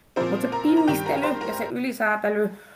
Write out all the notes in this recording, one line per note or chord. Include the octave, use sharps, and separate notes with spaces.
A#2 F3 C4 C5
A#4 A#5
A#5
G2 D#3 G3 G4 G5
A#4 A#5
C5 C6
A#4 A#5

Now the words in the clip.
Mutta se pinnistely ja se ylisäätely